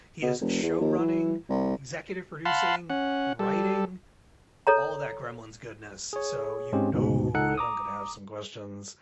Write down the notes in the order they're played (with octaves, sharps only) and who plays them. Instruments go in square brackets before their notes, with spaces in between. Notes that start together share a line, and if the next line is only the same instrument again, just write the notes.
[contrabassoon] B2
F1
E2
D#2
E3
C2
[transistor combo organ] F5 F#5 A5 B5 C6
C#4 F#5
G3 A4
[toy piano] A4 C#5 A#5
[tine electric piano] G#4 C#5
G#2 G#3 C4 C#4 G4
D2 G#2 B2
C#2 D#4 A4 F#5 F#6 C#7
A#5 D6 D#6